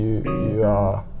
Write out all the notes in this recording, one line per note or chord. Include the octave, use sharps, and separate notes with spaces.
C3 D#3 F#3 C#5 D#6
G#1 G#2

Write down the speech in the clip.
You you are